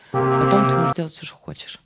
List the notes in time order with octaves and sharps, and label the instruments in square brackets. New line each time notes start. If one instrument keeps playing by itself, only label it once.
[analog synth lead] C3 [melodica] A#3 C4 G4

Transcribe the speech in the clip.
Потом ты можешь делать все, что хочешь.